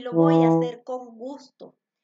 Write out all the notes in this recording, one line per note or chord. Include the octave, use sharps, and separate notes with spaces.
E3